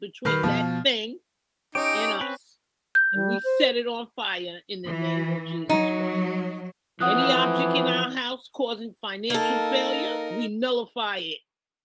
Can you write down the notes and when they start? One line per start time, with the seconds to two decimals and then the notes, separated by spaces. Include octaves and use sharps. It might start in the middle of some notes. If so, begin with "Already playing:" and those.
0.25 D#3 B4 F6 C7
0.43 B2 F3
1.75 C#4 D#4 G4 C#5 D7
2.21 C4 B4
2.95 G6
3.13 G3
3.44 C5
4.87 E3
5.70 F#3 D#4
7.00 E3 F3 C4 F#5 D#6 F#6
9.30 A#3 D#4 A4 A#4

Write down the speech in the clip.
between that thing and us. And we set it on fire in the name of Jesus Christ. Any object in our house causing financial failure, we nullify it